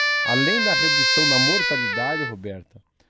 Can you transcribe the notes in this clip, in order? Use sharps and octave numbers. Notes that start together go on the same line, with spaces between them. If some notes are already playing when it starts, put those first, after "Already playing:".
Already playing: D5
C#5
C5
B4
A4